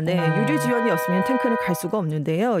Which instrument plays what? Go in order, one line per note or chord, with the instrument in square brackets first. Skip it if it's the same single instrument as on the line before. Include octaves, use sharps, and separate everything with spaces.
[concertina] B4 D#5 G5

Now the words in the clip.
네. 어. 유류 지원이 없으면 탱크는 갈 수가 없는데요.